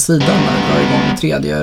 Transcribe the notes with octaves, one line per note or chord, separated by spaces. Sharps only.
G3 B3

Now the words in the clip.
sida när vi drar igång med tredje